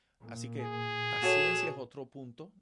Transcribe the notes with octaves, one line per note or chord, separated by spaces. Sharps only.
A#2
G#4
F#4 A4 C#5 E7